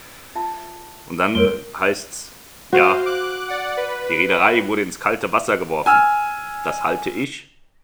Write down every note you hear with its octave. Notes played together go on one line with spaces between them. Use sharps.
F4 E5 A5
F2 G3 A#4 C#5 C6
F#4 C5 F5
D6 F#6
D5 F#5
B4
G#5 E6 F6